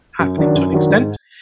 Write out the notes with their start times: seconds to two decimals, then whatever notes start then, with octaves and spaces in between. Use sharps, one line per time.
0.19 F#2
0.37 D#3 F#3 D4
0.55 F#2
0.73 D#3 F#3 D4
0.90 G#2